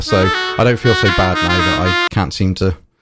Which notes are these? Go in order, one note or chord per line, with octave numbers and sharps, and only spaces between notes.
D#4
A4
F#4
F#4
F#4
F4
D#4
F4
D#4
F4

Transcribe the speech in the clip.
So I don't feel so bad now that I can't seem to.